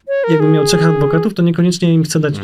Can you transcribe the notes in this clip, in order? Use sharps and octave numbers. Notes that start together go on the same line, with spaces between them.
C#5
A#4
G#4